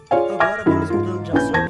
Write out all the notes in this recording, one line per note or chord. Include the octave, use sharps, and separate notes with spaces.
F4 G#4 C#5 D5 F5 G#5
E5 G#5 D6 F6 G#6 A#6
F#2 D#3 E4
G#2 F4
A#1 C#4 E4 B4 G#5 G6
E2 C5 A5 G#6 A#6